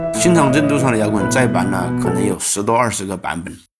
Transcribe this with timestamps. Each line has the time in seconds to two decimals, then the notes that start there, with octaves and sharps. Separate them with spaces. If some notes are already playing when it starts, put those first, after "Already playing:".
Already playing: E3 E5
0.15 A2
0.36 A2 D#5
0.49 C#5
0.57 E3
0.63 D#5
0.77 E3
0.99 A2
1.20 B2 B4
1.41 B2
1.62 B2
1.83 B2
2.05 B2 A4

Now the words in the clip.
新长征路上的摇滚再版了，可能有十多二十个版本。